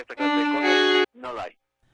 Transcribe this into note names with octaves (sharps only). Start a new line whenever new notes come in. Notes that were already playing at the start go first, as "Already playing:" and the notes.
D4
F#4 G#4